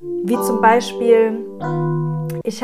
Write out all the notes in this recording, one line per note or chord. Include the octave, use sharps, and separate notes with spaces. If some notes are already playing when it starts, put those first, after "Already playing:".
Already playing: D3 F4
G3 D4 G4 B4
D#3 B3 F4 B4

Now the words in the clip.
wie zum Beispiel, ich